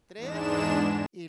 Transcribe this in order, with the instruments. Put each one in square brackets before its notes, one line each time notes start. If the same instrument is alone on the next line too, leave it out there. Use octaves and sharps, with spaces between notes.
[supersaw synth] E2 G#2 G#3 D4 E7